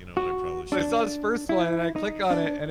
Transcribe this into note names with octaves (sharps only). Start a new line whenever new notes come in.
F#4
D4
E4
D#4
D4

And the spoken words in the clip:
you know what, I probably So I saw his first one and I click on it and